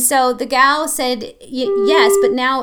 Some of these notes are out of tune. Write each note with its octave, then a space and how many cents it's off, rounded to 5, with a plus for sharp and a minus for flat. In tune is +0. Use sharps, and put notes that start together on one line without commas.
G4 +20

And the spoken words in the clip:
so the gal said yes, but now